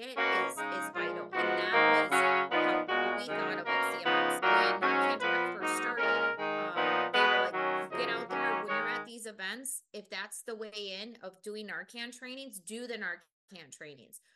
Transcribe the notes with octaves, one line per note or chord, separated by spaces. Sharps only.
B2 A#3 C#4 F#4
C#3 G#3 D#4
A#2 F3 G#3 F4
G#2 F3 B3 D#4 F#4
G#2 D#3 A#3 D#4
C#3 F#3 C#4
A#2 F3 B3 D#4
A#2 G#3 B3 F#4
F#2 D#3 G#3 D#4
B2 A#3 C#4 A#4
C#3 F3 B3 D#4
A#2 F#3 A#3 D#4 A#4
G#2 F#3 C#4
A#2 F3 B3 B4
G#2 F#3 A#3 D#4
A#2 G#3 C#4 A#4
D#3 G#3 D#4
A#2 F3 B3 D#4
B2 G#3 B3 B4
D#3 F#3 C#4
F#2 C#3 F3 A#3 D#5
D#3 F#3 A#3 C#4
D#3 G#3 C#5